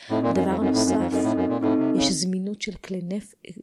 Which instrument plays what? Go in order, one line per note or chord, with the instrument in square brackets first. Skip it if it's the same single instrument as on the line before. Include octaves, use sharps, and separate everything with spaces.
[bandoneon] A2 [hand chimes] C4 D#4 A4 D#5
[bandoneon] A#2
F#2
F2
[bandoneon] F#2 [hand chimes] C4 D#4 A4 D#5
[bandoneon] A2
F#2
F2
[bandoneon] F#2 [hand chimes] C4 D#4 A4 D#5
[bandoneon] A2
F#2
A#2
[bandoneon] A2 [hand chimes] C4 D#4 A4 D#5
[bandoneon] C3
C#3